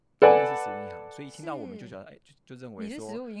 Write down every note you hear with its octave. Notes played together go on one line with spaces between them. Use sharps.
A4 B4 D5 F#5 G#5